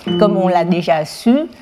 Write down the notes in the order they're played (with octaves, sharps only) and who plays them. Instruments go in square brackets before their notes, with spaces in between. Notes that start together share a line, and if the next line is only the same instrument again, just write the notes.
[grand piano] F3 F#7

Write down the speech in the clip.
Comme on l'a déjà su,